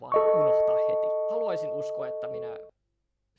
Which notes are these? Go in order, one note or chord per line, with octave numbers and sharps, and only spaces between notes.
A4 D#5 C#6